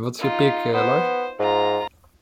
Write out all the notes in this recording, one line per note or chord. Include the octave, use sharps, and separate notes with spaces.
D#4 F4
B3 C5
G#2 F4 A#5